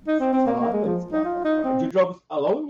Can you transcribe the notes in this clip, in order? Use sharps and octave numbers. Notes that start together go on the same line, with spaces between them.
D#4
C4
C4
A#3
A#3
G#3
F3
D#4
F4
D#4
C4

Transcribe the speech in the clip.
It's, it's, a lot, but it's not that far. Do you drove alone?